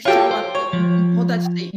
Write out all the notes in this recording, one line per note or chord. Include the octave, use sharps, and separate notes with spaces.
F4 G4 A4 C#5 G5
C5
C#5
F3